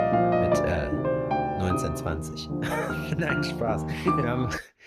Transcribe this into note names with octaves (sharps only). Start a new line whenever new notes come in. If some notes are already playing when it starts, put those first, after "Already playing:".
Already playing: C2 A#2 F3 D5 D#5 F5
A#2 F3 F5
D#5
D2 D5
C3 D#3
C5
D2 G5
C3 D#3 D#6
D#2
D3 F3
D#2 F6
D3 F3 F6
D#2
D#3 D6